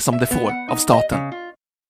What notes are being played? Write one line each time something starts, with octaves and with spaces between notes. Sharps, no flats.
E5
B3
F#5
D#4
D#5
C#3
F4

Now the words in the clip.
som de får av staten.